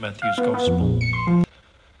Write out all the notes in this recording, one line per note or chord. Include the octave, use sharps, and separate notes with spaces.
F5
B3
B3
F2
A#1
C#7
C6
F3